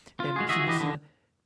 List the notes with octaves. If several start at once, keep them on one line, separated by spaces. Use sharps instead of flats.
F4
G#3 F#4 G#4
F4 F#4 G#4 D#5 E5
E3 G4 B4 D#5
D3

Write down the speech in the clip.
Ähm, sie müssen